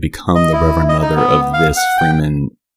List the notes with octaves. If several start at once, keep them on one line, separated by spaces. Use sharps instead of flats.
D#5
E4
D#5
D#4
B3
F5
F#5
G5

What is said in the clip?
become the Reverend Mother of this Fremen